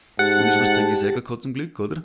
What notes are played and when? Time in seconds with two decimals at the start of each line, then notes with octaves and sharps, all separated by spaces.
0.19 G#2 G4 F#5 A5